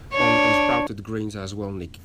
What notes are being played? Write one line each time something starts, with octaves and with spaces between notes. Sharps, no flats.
D4 C#5